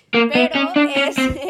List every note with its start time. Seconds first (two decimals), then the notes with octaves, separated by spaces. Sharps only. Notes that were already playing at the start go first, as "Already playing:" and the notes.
0.15 A#3
0.35 B3
0.55 C#4
0.76 D4
0.96 C#4
1.18 C4